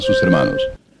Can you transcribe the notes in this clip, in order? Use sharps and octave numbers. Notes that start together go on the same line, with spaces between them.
C5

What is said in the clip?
sus hermanos,